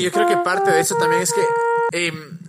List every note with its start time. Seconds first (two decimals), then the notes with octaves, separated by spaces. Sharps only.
0.14 F4
0.53 G4
0.91 A#4
1.30 A#4